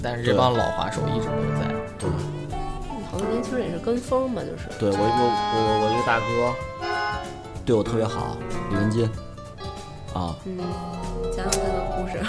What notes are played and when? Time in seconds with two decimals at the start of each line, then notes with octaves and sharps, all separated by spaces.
0.22 A3
0.54 E4 A5
0.95 A1 D3 A3 A4
1.27 D5
2.04 D3 D#4 F4 G4 C5
2.52 F#4 F#5 G5
2.89 A5
3.21 G3 A3 D#4 F#4 C5 E5
3.61 C#4
4.92 G#3 G#5
5.94 C5
6.81 F4 G#4 F#5
7.85 A#2
8.10 G4
8.41 F#3
8.54 F3
8.73 E4
9.58 G4 G#5
10.59 E2 F3 G3 G#4
10.97 D1 B2 A#4
11.42 C#2 F#2 A#2 G3 G#3 G4 F#5 A5